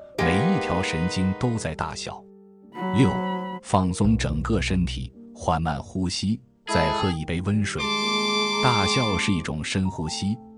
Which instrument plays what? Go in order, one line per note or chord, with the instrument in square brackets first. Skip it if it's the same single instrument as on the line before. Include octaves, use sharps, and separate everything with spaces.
[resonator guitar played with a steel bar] G#3 A#3 B3 [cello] D#4 B4 [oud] G4
[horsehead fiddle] F#3 B5
[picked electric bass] B1
[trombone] G#3 [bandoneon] E4 [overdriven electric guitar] G#4 [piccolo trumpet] A4
[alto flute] G#3 [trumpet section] A5 C6 D6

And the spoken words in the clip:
每一条神经都在大笑。六、放松整个身体，缓慢呼吸，再喝一杯温水。大笑是一种深呼吸，